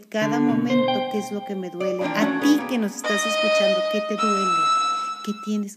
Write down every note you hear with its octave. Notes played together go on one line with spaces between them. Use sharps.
D3
B2
C5
G5
D5
E3 F3 A#3 D4 G5
A3 C#4 F#4
C#4 G#4 B4
A#3 B3
D#5
E6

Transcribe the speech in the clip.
cada momento qué es lo que me duele. A ti que nos estás escuchando, ¿qué te duele? ¿Qué tienes